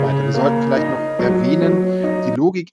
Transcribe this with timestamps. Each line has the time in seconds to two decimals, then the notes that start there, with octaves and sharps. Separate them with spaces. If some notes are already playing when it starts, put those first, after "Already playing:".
Already playing: C#3
0.34 A#3
0.76 D#4
1.19 F#3
1.61 F#3
2.03 D#4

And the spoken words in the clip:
weiter. Wir sollten vielleicht noch erwähnen, die Logik